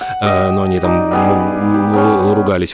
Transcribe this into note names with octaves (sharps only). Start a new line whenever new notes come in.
F#5
G4 D#5
D#4 D5
G3 B3 G#4
G4
B3 C#4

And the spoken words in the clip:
Э, ну, они там ругались.